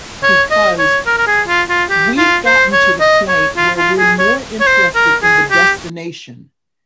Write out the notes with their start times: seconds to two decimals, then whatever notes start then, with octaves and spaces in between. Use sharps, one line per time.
0.23 C#5
0.51 D#5
0.78 C#5
1.07 A#4
1.18 A#4
1.27 G#4
1.48 F4
1.69 F4
1.90 G4
2.17 F4
2.45 C5
2.73 C#5
3.00 D#5
3.28 C#5
3.57 F4
3.77 F4
3.98 G#4
4.19 C#5
4.61 C#5
4.67 C5
4.95 A#4
5.23 G#4
5.51 G4